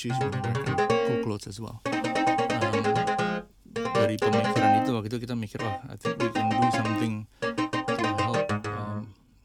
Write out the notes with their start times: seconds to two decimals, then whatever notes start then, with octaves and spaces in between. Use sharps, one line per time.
0.10 C3
0.21 C#3
0.32 C3
0.44 A#2
0.55 C#3
0.66 C3 D#3
0.78 G#3 C4
0.90 A#3 C#4
1.86 C#4
1.92 C4 D#4
2.04 C4 D#4
2.15 C4 D#4
2.27 C4 D#4
2.38 A#3 C#4
2.50 C4 D#4
2.61 C#4 F4
2.73 A#3 C#4
2.84 G#3 C4
2.95 F3 G#3
3.07 G#3 C4
3.19 F3 G#3
3.76 A#3
3.85 C4
3.95 G3 A#3
4.22 G#3 C4
4.33 G3 A#3
4.44 G#3 C4
4.56 C4 D#4
5.59 C4 D#4
6.05 A#3 C#4
6.20 C#4 F4
6.35 C4 D#4
6.51 C4 D#4
6.62 C4 D#4
6.73 C#4 F4
6.85 C4 D#4
7.42 A#3 C#4
7.58 C4 D#4
7.73 C4 D#4
7.88 A#3 C#4
7.99 F4
8.04 C4 D#4
8.18 C4 D#4
8.34 D#3 G3
8.49 G#2
8.64 G#2